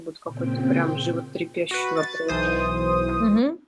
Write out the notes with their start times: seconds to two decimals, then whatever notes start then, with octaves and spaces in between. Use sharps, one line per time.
0.25 A#2 C#3 C4 G5
1.71 F#4 B4
1.97 A6
2.29 B1 E3 C5 D#6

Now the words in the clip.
будет какой-то прям животрепещущий вопрос. Мгм.